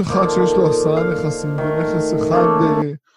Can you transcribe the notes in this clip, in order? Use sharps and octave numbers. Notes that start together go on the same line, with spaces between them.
D3 F3 A#3 D#4
F5
D#3 A3 A#4
C#3 A3 A#3 A4